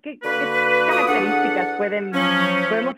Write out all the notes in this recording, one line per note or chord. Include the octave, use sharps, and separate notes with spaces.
D3 A#3 F#4 B4
F4 F#4 B4 D6 D#6
E2 D4 A4 F#5
F3 F#3 C#4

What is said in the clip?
qué, qué características pueden, podemos